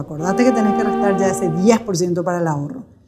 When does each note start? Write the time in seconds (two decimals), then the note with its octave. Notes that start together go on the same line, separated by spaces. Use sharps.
0.23 A#3 G4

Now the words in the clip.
Acordate que tenés que restar ya ese 10% para el ahorro.